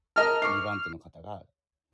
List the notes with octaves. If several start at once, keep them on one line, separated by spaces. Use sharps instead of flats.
A#4 D#5 A5 F6
C#6 D6 C7